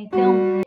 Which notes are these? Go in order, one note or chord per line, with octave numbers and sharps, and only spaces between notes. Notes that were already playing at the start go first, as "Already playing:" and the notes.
G3 F#4